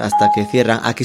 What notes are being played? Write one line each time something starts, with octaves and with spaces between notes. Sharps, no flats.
G#5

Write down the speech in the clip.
hasta que cierran, aquí